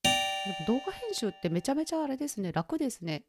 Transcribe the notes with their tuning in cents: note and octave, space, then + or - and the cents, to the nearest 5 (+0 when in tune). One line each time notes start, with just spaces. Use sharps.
D5 +0 G5 -20 A#5 +0